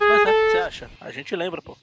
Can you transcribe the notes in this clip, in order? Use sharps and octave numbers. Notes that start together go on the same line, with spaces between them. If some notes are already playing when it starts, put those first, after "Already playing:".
Already playing: G#4
A4